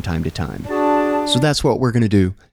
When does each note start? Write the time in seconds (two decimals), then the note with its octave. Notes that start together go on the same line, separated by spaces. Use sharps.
0.69 D4 F#4 G#4 A5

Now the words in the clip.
time to time. So that's what we're going to do